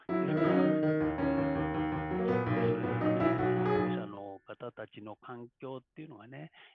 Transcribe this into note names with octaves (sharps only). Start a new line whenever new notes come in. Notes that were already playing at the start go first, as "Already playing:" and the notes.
F#3 E4
D#3
E4
F#3 D#4
C#4
D#3 D#4
D#3
D#2
D#2 C#4
D#2
D#2
D#2
D#2
F#3
A#3
A#2 B3
B1
A#3
B1
A#2 B3
F#3 D#4
B1 E4
B1 F#4
F#3 F#4
G#4
B1